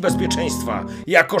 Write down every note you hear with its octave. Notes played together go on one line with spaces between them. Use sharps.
E2 B2 G#3 G#5
A#5
C6
A#2 G3 B5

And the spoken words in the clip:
Bezpieczeństwa jako